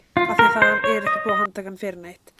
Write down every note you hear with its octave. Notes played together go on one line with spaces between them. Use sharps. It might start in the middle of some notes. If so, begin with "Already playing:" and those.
F4
A#4
C5
C#5
D#5
D#5